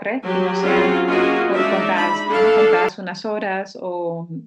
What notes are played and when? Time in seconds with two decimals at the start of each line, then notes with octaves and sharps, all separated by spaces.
0.22 F#3 G4
0.62 F#3 C4 C#4 F4 F#4 G#4
1.07 A#3 C#4 F4 F#4 G#4 D#5
1.53 G#3 D4 D#4 D5 E5
1.95 B5
2.28 D4 E4 A4 F5 A5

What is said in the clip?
red y no sea por contadas, ¿no? contadas unas horas o